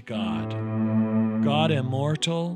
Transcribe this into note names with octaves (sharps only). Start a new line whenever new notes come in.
A2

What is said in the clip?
God, God immortal,